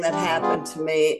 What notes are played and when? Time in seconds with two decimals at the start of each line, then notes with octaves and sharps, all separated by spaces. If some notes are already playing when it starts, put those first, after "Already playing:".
0.09 G3 D4 G4
0.24 B2
0.39 G3 B3 F4 G#4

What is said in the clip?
that happened to me